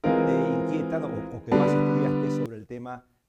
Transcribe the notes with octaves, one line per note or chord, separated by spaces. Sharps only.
E3 G#3 C4 F4 A#4
D3 G3 B3 D4